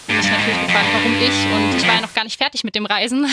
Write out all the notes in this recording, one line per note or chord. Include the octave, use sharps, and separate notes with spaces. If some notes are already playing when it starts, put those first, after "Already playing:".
G2
G2
G#2
F2
F2
G2
F2
F2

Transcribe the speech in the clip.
mich natürlich gefragt, warum ich. Und ich war ja noch gar nicht fertig mit dem Reisen.